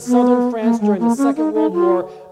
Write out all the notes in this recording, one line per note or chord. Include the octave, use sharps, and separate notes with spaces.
B3
A#3
G#3
A#3
C#4
D#4
D#4
F4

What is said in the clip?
southern France during the Second World War.